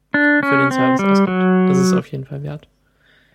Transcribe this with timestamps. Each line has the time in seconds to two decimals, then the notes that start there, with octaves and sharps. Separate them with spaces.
0.14 D4
0.43 C#4
0.71 C4
0.99 G3
1.27 F#3